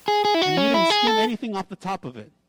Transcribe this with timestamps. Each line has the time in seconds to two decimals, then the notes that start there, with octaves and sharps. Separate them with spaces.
0.08 G#4
0.25 G#4
0.34 E4
0.42 F#4
0.57 C#4
0.74 E4
0.90 G#4
1.07 A4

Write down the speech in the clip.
And you didn't skim anything off the top of it.